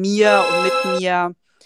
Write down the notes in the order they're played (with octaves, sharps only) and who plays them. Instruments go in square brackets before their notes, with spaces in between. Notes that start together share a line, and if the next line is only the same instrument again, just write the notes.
[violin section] C5 G#5 E6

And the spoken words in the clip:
mir und mit mir.